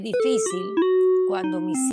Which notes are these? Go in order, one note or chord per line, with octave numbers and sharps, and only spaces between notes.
B4
A4
F#4
G4
E4
F#4
D#4
C4